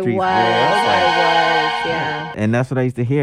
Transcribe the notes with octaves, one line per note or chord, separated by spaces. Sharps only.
A#3 F#5 G#5 A#5 C6 G6